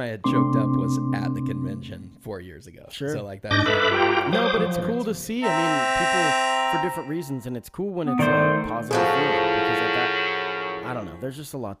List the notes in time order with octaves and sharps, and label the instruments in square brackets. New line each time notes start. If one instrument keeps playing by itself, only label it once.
[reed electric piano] C3 A3 C4 D4 C6 D6
[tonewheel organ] G#2 D4 D#5 D6 G6 A#6
A4 B4 E5 B5 D6
F4 G4 G5 A#5
F#3 C5 D6 D#6
F3
[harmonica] C4 E5 A#5
[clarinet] B3
[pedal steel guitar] D#3 A3 C5 [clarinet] D5
[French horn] F#2 [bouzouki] A2 F3 F#4 [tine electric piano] G#4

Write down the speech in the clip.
I had choked up was at the convention four years ago. Sure. So like that is not a normal. No, but it's cool to see. I mean, people for different reasons, and it's cool when it's a positive feeling because at that, I don't know. There's just a lot